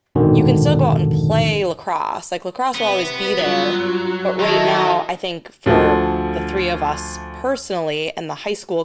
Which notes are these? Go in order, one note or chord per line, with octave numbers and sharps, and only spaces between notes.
A#1 F2 G#2 B2 D3 D#3
C3 B3 B4
G2 F#3 F4
D#3 E4 F#4 A4 D#5
D2 F3 A4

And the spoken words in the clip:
you can still go out and play lacrosse. Like lacrosse will always be there. But right now, I think for the three of us personally and the high school